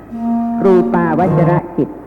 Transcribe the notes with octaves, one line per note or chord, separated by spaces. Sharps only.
A#3
D#3 F3